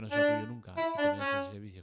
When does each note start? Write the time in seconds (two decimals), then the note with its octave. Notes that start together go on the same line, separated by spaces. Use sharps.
0.11 D4
0.77 E4
0.98 D4
1.20 C#4